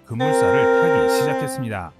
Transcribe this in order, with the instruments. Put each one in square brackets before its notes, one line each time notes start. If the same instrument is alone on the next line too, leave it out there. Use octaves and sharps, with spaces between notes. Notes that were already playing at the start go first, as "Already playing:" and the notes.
[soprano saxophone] C4 [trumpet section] A#4